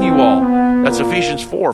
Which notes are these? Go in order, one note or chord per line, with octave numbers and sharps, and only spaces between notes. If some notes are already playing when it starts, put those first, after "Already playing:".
Already playing: A2 E3 C4
B3
A#2 A#3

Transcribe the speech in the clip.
you all." That's Ephesians four